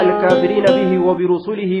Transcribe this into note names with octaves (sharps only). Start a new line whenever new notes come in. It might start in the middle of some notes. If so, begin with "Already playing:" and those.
Already playing: G#3 F4
C4
C4